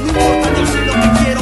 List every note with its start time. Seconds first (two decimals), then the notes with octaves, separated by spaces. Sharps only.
0.14 D#4 G4 B4 D5 F#5
0.48 C#4 D4 F4 A4
0.73 A4 A6 F7
0.93 A3 A#3 E5 F#6
1.17 A#6